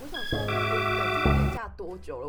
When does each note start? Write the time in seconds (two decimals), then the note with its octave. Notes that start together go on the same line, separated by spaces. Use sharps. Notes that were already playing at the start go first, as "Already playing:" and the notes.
0.14 G#6
0.32 G#2
0.48 F#4 E5 D6
1.25 C#2